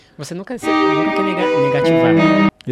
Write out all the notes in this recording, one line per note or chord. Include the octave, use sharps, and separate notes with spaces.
D#4 G4
D#4
B4
E3
G3 D#4